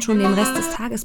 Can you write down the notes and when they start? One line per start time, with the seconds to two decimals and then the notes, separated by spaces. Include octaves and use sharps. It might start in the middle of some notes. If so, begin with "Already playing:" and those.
0.08 A3
0.16 C4
0.24 F#4
0.41 C4
0.55 E4